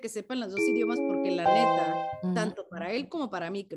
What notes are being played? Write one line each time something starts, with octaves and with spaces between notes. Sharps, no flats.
E4 G#4 D7
C#4
E3 C5 D#5 G5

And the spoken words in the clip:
que sepan los dos idiomas porque la neta, tanto para él como para mí, que